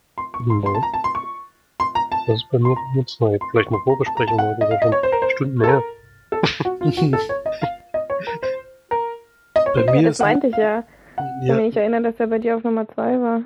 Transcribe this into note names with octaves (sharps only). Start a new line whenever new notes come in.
C6
C#6
C6
C6
A5
A#5
A5
C6
C#6
C6
A#5
A5
C6
A#5
C6
C#6
C6
A#5
A5
A#5
A5
F#5
D#5
F5
D#5
C#5
C5
A#4
C5
A4
A#4
A4
F#4
F4
F#4
A4
C#5
D#5
F5
D#5
C#5
A#4
C5
A#4
D#5
C#5
C5
D#5
F#5
F5
F#5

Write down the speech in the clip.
Nee. Das ist bei mir nur zwei. Vielleicht eine Vorbesprechung, aber das ist ja schon Stunden her. bei mir Ja, das meinte ich ja. Ich kann mich nicht erinnern, dass er bei dir auf Nummer zwei war.